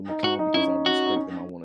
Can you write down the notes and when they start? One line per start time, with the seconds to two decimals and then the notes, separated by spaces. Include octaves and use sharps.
0.09 D#4
0.24 D#4 F#4
0.39 D#4
0.54 C#4 E4
0.85 D#4 F#4
1.06 D#4
1.16 C#4